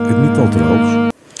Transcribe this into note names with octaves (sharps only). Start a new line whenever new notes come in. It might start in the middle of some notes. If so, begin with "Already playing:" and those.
Already playing: G#2 D#3 A#3
A#3